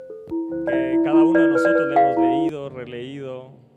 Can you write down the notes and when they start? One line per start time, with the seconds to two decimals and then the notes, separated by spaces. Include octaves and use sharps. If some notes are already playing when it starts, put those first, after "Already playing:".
Already playing: C5
0.10 A4
0.31 E4
0.52 C5
0.67 D5
0.72 E4 E5
0.93 E4
1.13 E4
1.34 B4 D5
1.55 B4
1.65 D5
1.75 B4
1.96 G#4 F5
2.17 E4